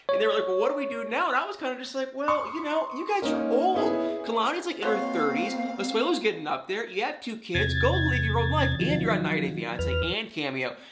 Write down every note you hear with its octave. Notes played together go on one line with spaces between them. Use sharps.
C#5
C6 C#6 D#6
A#3 C#4 D#4
B3 C#4 E4 G#4
B2 A#3 C4 C5 C#5 F5
E2 C3 G#6 A6
D#3 F3 F#3
E2 B4 F6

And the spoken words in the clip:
And they were like, well, what do we do now? And I was kind of just like, well, you know, you guys are old. Kalani's like in her 30s. Asuelu's getting up there. You have two kids. Go live your own life. And you're on 90 Day Fiance and Cameo.